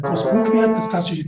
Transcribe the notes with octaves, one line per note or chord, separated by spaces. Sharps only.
C#3
A2
C3
A3
A3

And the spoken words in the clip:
Kost-Buchwert, das klassische